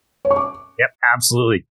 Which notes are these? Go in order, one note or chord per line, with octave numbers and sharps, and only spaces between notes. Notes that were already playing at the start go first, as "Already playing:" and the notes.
C#5
C#6
D6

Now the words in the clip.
Yep, absolutely.